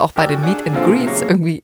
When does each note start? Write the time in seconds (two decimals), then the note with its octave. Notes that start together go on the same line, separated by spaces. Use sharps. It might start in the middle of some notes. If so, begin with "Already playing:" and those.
0.16 G4 A#4 D5 G5 D6 E6
0.29 F#4
0.43 D4 G#4 D5 F#5 G#5
0.73 A#2 D3 E3 C4 F4 A4
0.85 C3 A#3
1.06 C#3 F#3 G#3 A#3 C#5